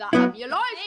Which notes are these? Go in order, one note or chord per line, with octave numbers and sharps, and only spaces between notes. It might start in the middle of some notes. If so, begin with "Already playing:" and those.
F#3 B3 E4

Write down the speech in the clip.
der Ab mir läuft